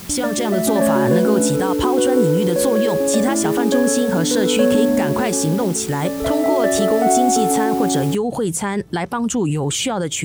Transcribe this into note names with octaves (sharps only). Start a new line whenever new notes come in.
D4
A3 D5
F#4
A3 E5
C#4
D5
A3 C#5
F#4
A3 B4
C#4
D4
A4
D4
F#4
D4 B4
A4
B4
D4
F#4 B4
A3 C#5
E4
C#5
G#4
C#5
C#4
A3 D5
E4
G#4
C#4
B3 C#5
A4
B3
D4
B3 B4
A4
B3 C#5
D4
A3
F#4
A4
C#4
A3
F#4
A4
C#4
C#4 D5
A4 E5
C#4
E5
F#4
C#4 D5
A4 E5
C#4
F#4 F#5
C#4
A4
C#4
F#4
C#4
A4